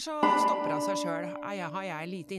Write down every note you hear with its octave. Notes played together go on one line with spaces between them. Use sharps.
D4 B5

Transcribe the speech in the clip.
så stopper av seg sjøl. Har jeg lite